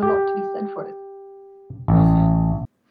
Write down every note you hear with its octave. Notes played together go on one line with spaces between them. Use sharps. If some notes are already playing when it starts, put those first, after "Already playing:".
G4
A1